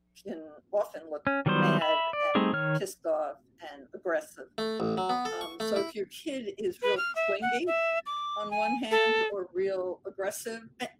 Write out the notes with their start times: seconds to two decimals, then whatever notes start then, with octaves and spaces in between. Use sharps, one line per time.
1.27 C#4
1.46 D#3 F#3 G3 B3 C5
1.81 E5 B5
2.13 D5
2.35 G3 A3 C4 D#4 G#4
2.53 D#3 C#5 F6
4.58 A3
4.80 A1
4.97 F#3
5.09 B3
5.25 A4
5.41 C#6
5.60 A3
5.76 E4
6.82 B4
6.97 F6
7.15 E5
7.42 F#5
7.67 E5
8.06 D6
8.51 G#5
8.91 A4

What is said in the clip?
can often look mad and pissed off and aggressive. Um, so if your kid is real clingy on one hand or real aggressive,